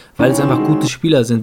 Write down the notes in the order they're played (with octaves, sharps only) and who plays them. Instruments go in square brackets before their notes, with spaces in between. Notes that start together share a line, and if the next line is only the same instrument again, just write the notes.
[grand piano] D#3 [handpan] C#4 E4
[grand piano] C4
[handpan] D#4 F#4
[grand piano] G#3